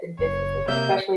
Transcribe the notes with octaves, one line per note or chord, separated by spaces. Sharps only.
F#1 C#5
C3 A#3 E5 G6